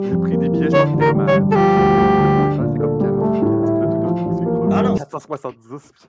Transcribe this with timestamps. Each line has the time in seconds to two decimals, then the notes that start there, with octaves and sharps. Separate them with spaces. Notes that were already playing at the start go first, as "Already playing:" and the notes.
Already playing: G3
0.11 F2
0.32 A#3
0.53 E3
0.73 D3 C#5
0.94 A1
1.01 A#4
1.15 G3
1.28 C#5
1.35 G2
1.51 A4
1.55 F3 G4
1.76 D2
1.97 D2
2.18 D3
2.38 D4
2.59 A#2
2.80 A4
3.00 G3
3.21 A3
3.42 A2
3.63 E4
3.84 E3
4.05 F3
4.26 A1
4.46 A#3
4.67 G2